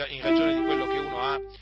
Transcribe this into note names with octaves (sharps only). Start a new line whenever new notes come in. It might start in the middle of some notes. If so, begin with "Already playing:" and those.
E4
G4